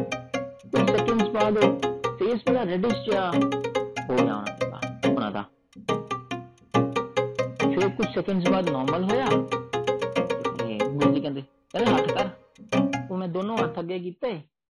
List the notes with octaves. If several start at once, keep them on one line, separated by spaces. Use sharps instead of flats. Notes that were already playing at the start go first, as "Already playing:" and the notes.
Already playing: A#2 F3 G#3 C4
D#5 G5
C#5 F5
C3 G3 A#3 F4 A#4 C#5
G#4 C5
F4 G#4
G4
F4 G#4
G#4 C5
C#3 F3 A#3 D#4 G#4 C5
F4 G#4
G4 A#4
F3 C4 F4
C#5 F5
A#4 C#5
C#3 G#3 C#4
G4
G#4
A#4
G#4 C5
F5 G#5
D#3 A#3 C#4 F4 C5 D#5
D#5 G5
C5 D#5
D#5 G5
C3 D#3 G#3 C#4 F4 C#5 F5
D#3 G#3 D#4 G4
G4
F4
A#2 G#3 C#4 F4 G4
G4 A#4
G#4 C5
C5 D#5
D#3 G#3 C#4 D#5 G5
F5 G#5
D#5 G5
D#3 G3 C4 D#4 C#5 F5
A#4 C#5
G4 A#4
F4 G#4
G#4
D#3 G#3 C4 D#4 G4
G4 A#4
F4 G#4
G#4 C5
A#4 C#5
F3 A#3 D#4 C#5 F5
A#4 C#5
G4 A#4
A#4 C#5
G#4 C5
C#3 F3 A#3 C#4 G4 A#4
A#4
A#2 F3 C4 D#4 G#4 C5
G#4 C5
A#4 C#5
C5 D#5
C3 G3 C#4 D#5 G5
F5 G#5
D#3 A#3 F4